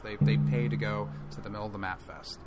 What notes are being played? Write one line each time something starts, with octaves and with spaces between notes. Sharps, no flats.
D3 G#3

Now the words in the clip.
They, they pay to go to the Middle of the Map Fest.